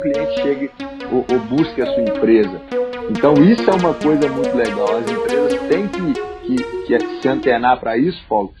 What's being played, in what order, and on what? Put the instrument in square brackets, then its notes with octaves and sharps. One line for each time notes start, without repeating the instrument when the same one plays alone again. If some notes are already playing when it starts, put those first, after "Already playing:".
Already playing: [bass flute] C#5
[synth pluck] A#3
B3
C#4
B3
A#3
A#3
[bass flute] D#5
[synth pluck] C#4 [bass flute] C#5
[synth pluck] D#4
C#4
C#4
[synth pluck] B3 [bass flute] B4
[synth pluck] B3
[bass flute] A#4
[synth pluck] A#3
[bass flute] C#5
B4
[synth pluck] G#3
[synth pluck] A#3 [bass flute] F4
[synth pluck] G#3
A#3
[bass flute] D#5
[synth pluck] G#3
[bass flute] D#5
[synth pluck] A#3
[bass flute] B4
[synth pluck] B3 [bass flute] C#5
[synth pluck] A#3
[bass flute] B4
[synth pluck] G#3 [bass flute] A#4
[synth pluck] A#3 [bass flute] G#4
[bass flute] A#4
[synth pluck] B3 [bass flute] B4
[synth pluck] C#4
C#4
F4
[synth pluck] F#4 [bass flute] G#4
[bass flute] F4
[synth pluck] A#4
[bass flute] F#4
D#4
[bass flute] F4 [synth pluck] F#4
[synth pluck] F#4
[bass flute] D#4
[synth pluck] F4